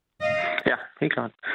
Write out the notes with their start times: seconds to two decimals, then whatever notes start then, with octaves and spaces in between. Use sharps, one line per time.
0.21 D#5 F5